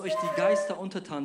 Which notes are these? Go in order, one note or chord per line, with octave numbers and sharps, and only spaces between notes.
D#5
C6
D#5
D5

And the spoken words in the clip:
euch die Geister untertan